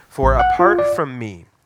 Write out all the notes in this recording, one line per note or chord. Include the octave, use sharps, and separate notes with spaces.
A1
F#5
F4
D5